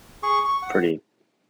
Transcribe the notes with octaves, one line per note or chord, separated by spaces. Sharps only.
G#4 C#6
C#6
F#5